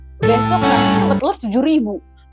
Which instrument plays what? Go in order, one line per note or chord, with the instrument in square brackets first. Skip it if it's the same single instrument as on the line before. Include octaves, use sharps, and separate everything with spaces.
[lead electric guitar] A2 A3 [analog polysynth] A4
[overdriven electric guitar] G2 F#5 [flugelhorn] C#4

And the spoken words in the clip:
Besok nasi sama telur 7000